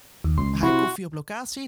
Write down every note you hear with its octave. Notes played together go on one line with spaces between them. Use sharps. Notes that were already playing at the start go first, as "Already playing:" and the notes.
D#2
C#2 C6
C3 E4 F#4